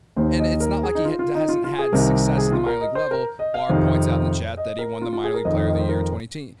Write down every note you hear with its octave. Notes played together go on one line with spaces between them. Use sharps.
D#2 D#3 C5
D#5
A#4
G#4
D#4
F4
F4
D#4
F4
F4
G#4
C2 C3 D#3 A#4
G#4
F4
A#4
D#5
C5
A#4
D#5
F5
F2 C3 D#3
D#5
A#4
F4
F4
G#4
A#4
F2 D#3 D#5
D#5
D#5
A#4
C5
A#4